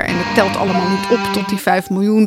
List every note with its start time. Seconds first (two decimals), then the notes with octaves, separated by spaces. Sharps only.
0.09 G2 A#3
0.68 G3